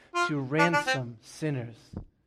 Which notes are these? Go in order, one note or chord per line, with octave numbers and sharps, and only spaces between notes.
F4
D4
D4
C4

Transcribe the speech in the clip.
to ransom sinners